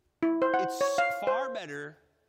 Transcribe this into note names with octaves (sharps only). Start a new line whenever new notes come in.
E4
C5
F#5
C#5
F5
C5